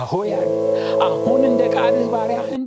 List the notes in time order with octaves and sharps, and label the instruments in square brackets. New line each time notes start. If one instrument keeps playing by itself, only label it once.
[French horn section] A2 E3 A4 C5 C#5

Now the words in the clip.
ሆይ አለ አሁን እንደ ቃልህ ባሪያህን